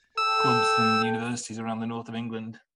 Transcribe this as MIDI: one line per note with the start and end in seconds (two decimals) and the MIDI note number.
0.17 1.19 69
0.17 1.19 79
0.17 1.02 88